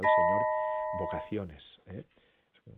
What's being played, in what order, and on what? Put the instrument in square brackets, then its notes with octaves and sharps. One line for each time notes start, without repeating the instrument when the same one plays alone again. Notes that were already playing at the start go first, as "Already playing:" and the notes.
[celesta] D#5 A5 B5 A#6 B6